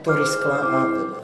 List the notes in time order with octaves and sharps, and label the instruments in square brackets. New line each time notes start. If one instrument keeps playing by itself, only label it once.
[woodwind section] E2 G#2 C5 [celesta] D6 F6
[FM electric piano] C4 E4 [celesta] D6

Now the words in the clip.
to riskla a e,